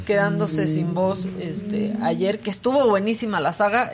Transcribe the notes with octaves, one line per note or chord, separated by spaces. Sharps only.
E3
D#3
F#3
F#3
G#3
A#3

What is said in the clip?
quedándose sin voz este ayer, que estuvo buenísima la saga.